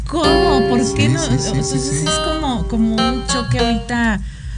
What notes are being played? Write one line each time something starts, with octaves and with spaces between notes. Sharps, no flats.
C#3 G3 C#4 F4
D#4
C4
C#4
A#3